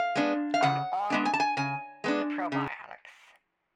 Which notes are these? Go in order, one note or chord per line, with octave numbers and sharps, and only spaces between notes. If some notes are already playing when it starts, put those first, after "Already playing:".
Already playing: F5
G#3 B3 D4
F5
C#3 F#5
G#3 B3 D4
G#5
A5
G#5
C#3 G#5
G#3 B3 D4
C#3